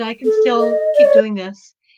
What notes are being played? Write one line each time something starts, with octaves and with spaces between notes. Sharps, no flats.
A4
D#5
D5
C#5